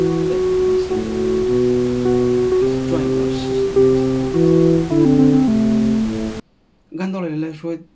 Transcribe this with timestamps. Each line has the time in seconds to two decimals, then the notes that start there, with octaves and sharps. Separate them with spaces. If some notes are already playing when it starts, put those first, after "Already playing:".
Already playing: E3 F#4
0.91 A2 F#4
1.48 B2
2.05 F#4
2.52 F#4
2.62 C3 G4
3.76 C3 G4
4.34 E3 F#4
4.90 D3 E4
5.05 C4
5.18 C4
5.33 C4
5.47 C3 A3
6.04 A2